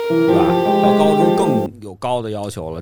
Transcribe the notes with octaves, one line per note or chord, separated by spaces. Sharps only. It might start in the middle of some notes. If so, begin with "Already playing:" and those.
Already playing: A#4
E3
F3 G4
F3
G#3
G#3
G#3
F3
A3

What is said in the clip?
是吧？到高中更有高的要求了。